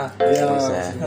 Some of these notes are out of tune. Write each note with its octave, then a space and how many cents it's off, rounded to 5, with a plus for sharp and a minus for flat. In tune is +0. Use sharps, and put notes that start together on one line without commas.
A4 +0 C5 -5 F5 +0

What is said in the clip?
Iya, masih.